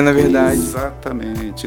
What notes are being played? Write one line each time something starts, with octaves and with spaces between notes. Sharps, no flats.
F2
F2
E2